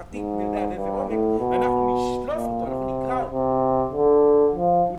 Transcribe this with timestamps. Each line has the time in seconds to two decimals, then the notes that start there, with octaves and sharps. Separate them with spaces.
0.14 G#2
0.76 G2
1.09 A2
1.40 B2
2.34 A#2
2.66 C3
3.29 C3
3.92 D3
4.55 F3